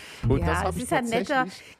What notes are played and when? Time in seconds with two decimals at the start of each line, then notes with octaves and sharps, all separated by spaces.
0.23 A#2
0.32 D#3
0.42 E2